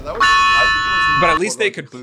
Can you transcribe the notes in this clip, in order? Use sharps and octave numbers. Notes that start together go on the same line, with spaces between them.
C#6 E6 F#6 A6 F7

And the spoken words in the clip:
That was I think it was. But at least they could conclusion.